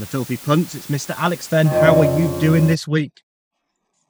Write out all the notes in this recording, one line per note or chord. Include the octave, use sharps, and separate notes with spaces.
D#3
F2
D3
C#3